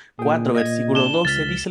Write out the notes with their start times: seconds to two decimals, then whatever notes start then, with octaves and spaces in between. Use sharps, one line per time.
0.19 A#2 G#4 G5
0.55 D#5 G#6
0.95 D4 E7 G7
1.25 C#2 F6 A6 B6